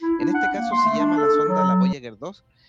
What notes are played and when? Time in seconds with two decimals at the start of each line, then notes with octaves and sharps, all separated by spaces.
0.01 E4
0.19 D4
0.34 F#5
0.56 A#3
0.72 C6
0.85 A3
0.99 D4
1.17 A4
1.48 F#3